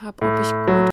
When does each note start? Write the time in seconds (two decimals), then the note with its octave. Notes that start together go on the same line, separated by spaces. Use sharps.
0.21 A2
0.67 F#3